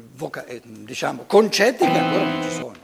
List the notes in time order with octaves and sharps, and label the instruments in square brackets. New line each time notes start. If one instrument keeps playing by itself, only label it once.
[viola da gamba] E3 D#4 [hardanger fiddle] B3 [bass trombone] C4 [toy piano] G5